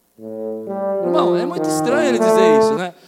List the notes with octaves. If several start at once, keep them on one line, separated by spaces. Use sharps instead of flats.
A2
G3
F3
D#3
A#2
A3